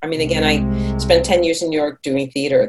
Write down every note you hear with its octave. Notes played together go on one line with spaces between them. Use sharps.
C2 C3 G#3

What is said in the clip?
I mean, again, I spent 10 years in New York doing theater.